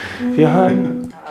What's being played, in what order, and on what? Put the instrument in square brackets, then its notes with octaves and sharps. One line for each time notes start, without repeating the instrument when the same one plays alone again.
[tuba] B3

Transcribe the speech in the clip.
Wir hören